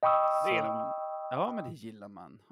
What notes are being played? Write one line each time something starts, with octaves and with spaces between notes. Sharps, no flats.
D#5 G5 B5 C#6 D#6 E6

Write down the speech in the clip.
Som... Det gillar man. Ja, men det gillar man.